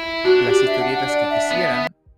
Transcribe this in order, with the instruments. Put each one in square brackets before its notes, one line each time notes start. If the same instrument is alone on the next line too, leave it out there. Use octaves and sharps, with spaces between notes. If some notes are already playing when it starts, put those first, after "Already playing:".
Already playing: [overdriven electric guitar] E4
[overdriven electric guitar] D4 [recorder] F#4
[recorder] G4
E5
F#5
F#5
D5
E5
[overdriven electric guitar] B3